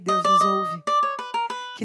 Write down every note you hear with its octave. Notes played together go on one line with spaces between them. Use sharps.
D#5
D5
D#5
D5
C#5
B4
A#4
B4